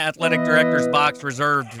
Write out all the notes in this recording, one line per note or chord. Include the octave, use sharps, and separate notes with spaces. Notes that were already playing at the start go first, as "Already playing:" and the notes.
E3 B3 E4 B4 D#5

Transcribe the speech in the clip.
Athletic Director's box reserved